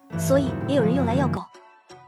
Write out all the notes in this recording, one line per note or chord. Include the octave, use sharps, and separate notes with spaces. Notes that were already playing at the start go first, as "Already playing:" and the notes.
Already playing: C#4
G2 E3 A3
D#2
C#3 F#3 A3 C4
A2
F3 G#3 C#4
F#2
D#3 F#3 A#3